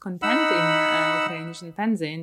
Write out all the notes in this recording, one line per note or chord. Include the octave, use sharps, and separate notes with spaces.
D#4 F#5 B5 E6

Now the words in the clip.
Content im äh, ukrainischen Fernsehen.